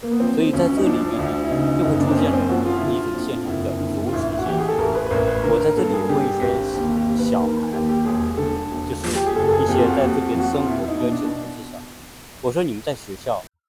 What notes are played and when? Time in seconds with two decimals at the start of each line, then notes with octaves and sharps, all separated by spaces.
0.03 A#3
0.12 B3
0.20 F3 C4
0.53 D2 C#4
0.77 D#4
0.86 F3 D4
1.19 D2
1.43 E4
1.51 C#3 D#4
1.67 D#4
1.83 F#1 D#4
2.00 D4
2.11 C4
2.17 F#2 C#4
2.33 C4
2.49 F3 F#4
2.65 F4
2.76 E4
2.82 D3
2.88 F4
3.14 F2
3.47 F#1 E4
3.80 D3
4.08 F4
4.13 A1 E4
4.38 F#4
4.46 E3 G4
4.59 G#4
4.68 A4
4.78 A1 A#4
4.95 B4
5.06 B4
5.11 A1 A#4
5.27 B4
5.43 D3 A#4
5.60 A#4
5.77 G2 A4
5.93 G#4
6.09 D3 G4
6.42 G#1
6.74 D#2 G4
6.96 G4
7.08 D#2
7.19 B4
7.40 D#3 A#4
7.72 D#2 G4
7.89 G4
8.05 E1 G#4
8.37 D3 A4
8.71 E1
9.04 F3
9.15 G4
9.26 G#4
9.36 F#1 A4
9.48 A4
9.53 G#4
9.68 F2 G4
9.78 F4
9.85 F#4
9.94 G4
10.01 F2 F#4
10.34 F2
10.40 F#4
10.53 F4
10.66 B2 E4
10.84 E4
10.88 D#4
11.00 B2
11.11 D4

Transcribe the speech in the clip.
所以在这里面呢，就会出现什么呢？一种现象叫族群现象。我在这里也问一些小孩，就是一些在这边生活比较久的一些小孩，我说你们在学校，